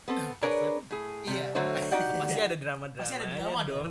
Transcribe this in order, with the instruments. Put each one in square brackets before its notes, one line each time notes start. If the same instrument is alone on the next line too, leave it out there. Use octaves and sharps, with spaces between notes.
[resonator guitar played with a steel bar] B3 C4 A4
D4 G#4 A#4 B4 C#5 D5
A2 G#4
C3 G3
D3 F#3 A3 F#4 C5 C#5
D#4 F#4 G4 D5 F#5 G5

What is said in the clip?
asep nih. Iya. Apa sih ada drama-drama Pasti ada drama dong dong.